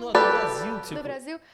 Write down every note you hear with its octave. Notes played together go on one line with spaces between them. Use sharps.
G4 A4 B4 D5